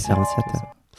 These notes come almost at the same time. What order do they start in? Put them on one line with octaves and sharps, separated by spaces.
G#5 D5 C6